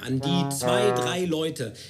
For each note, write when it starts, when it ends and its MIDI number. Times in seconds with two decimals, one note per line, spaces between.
0.21 0.54 49
0.61 1.12 47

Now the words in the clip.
An die zwei, drei Leute,